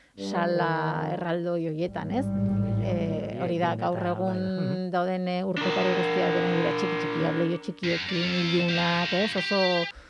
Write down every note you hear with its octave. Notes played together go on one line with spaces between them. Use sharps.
G2
D#3
A1 G#2 G3
D4 A#4
F#2
F4 D5
F2 A4
G4 F5
G4